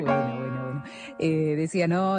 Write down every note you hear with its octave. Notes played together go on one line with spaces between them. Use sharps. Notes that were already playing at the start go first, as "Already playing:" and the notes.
A#3 C#5 G5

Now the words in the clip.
Bueno, bueno, bueno. Eh, decía, ¿no?